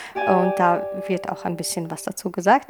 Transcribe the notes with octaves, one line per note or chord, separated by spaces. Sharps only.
G4 D5 G#5